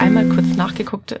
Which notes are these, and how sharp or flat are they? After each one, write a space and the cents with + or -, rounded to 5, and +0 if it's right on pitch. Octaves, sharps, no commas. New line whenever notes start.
F3 -35 B3 +40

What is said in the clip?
einmal kurz nachgeguckt,